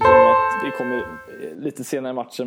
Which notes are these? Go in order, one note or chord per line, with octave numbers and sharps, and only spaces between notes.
A4 C5